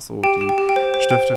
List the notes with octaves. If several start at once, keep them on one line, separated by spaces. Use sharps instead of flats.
G4 G5
G4
G5
G4
G5
C5
C5
G5